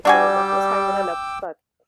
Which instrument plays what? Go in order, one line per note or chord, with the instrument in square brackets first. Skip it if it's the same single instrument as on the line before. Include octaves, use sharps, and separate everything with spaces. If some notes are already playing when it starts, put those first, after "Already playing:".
[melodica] G3 [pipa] D4 F#4 G#5 [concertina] G5 D6 E6